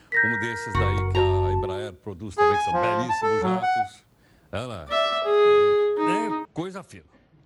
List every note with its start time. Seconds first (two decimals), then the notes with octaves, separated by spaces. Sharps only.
0.12 A#4 G6 A#6 B6
0.75 F#1 F#4
1.15 F#4 A5 A#5
2.38 G#4
2.53 G#5
2.73 F3
3.10 A5
3.23 A4
3.42 F#3
3.63 F#5
4.88 D5 E5
5.24 G#4
5.97 D#4